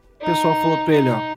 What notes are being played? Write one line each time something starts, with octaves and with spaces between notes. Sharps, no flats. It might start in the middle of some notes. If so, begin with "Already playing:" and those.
D#4
D#4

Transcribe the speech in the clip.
o pessoal falou para ele, ó,